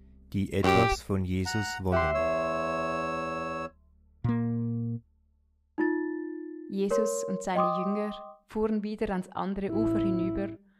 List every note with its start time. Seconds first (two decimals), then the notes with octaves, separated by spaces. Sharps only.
0.64 F#2 G4
1.46 F#5 A#5
1.92 G4 E5 F#5 C6
2.15 E2 C#5 E6
4.24 A#2 A#3
5.78 D#4 F4 A6
6.91 A#4 C#5 C6
7.55 D#5 G5 C6 D6 D#6
9.70 A1 E4